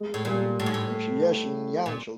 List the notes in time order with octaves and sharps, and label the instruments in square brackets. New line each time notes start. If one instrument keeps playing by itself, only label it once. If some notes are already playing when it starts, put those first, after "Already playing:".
Already playing: [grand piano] G#3
[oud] A2
[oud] A#2 [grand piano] G3
[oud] A2
G#2
A2
A#2